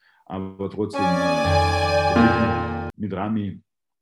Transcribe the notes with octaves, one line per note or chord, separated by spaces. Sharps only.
C#4 D5 G#5
F2 D#3 G5
A#2 G#6 A#6